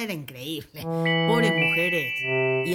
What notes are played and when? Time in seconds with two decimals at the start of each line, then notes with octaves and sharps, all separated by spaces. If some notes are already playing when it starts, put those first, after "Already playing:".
0.80 E3
1.05 B6 C#7 F#7
1.58 D7 E7
2.22 C3